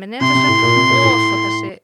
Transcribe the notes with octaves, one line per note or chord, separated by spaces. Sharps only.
C3 C6
C3
A2
A#2
C3
A#2
A2